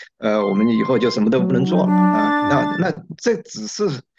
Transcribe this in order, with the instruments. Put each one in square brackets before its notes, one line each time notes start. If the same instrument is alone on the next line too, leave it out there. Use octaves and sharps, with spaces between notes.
[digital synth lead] C6
F#3
[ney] D#4
D4
[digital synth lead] A6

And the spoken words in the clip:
呃，我们以后就什么都不能做了啊。那那这只是